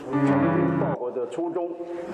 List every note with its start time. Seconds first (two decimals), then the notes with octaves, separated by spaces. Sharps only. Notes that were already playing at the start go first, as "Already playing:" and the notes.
0.13 C#3 D4
0.28 G2
0.43 E3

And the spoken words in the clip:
从军报国的初衷，